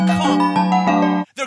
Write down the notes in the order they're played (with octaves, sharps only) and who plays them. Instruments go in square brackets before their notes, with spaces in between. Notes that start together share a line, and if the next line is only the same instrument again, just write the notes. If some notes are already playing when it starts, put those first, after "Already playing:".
Already playing: [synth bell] F#3 G#5
F5
A3 D4 G#5
B5
F#3 A5
F#5
A3 D4 F5
D5